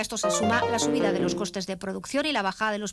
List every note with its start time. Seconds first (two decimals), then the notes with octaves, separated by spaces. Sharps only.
0.23 F3 D#5
0.34 D5
0.43 G2 F5
0.53 D#5
0.62 G2 A#4
0.81 D3
1.00 F3
1.19 C2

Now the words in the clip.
Esto se suma la subida de los costes de producción y la bajada de los